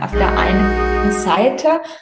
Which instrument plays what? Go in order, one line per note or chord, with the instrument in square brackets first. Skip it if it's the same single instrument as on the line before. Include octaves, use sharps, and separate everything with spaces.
[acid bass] A#1 [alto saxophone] G#3 [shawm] D#4 [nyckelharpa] F#4 G#4